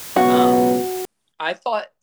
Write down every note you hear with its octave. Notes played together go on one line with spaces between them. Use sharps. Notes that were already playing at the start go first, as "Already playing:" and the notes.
C#2 B2 F#3 B3 F#4